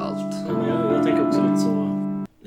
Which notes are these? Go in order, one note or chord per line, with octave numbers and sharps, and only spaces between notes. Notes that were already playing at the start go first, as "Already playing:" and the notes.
Already playing: D3 G3 E4
C3 F3 A3 E4
E4
D4 F4
E4
D3 G3